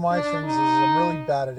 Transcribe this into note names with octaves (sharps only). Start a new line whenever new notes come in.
D4
D#4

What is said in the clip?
my things is I'm really bad at